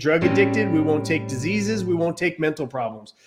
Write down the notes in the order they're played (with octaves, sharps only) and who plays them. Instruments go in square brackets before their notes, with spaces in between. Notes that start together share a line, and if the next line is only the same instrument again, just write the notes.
[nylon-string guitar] A2 G3 A3 C4 C#4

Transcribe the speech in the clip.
drug addicted, we won't take diseases, we won't take mental problems.